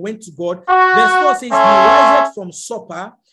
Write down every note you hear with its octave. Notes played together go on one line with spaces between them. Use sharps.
F#4
C#4 A4 C#5 E5 C6